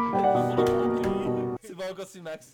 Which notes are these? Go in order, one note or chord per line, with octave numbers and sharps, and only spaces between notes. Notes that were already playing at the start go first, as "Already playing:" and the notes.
Already playing: A#3 B5 D6
G3 G5
D5 F#5
B2
B2 F#4 A#4
A#3
G3
B2